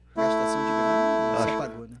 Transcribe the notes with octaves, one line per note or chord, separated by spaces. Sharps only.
A3 E4